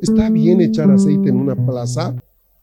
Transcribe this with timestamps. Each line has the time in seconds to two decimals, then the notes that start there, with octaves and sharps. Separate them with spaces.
0.08 A3
0.85 G3
1.58 B2